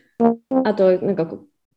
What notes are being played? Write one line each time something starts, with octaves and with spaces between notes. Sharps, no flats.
A#3
C4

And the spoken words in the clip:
あとなんかこう